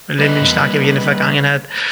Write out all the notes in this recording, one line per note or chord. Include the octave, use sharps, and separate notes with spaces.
G3 A#3 B4 D#5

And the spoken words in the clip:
Weil eben in mhm. Starke habe ich eine Vergangenheit.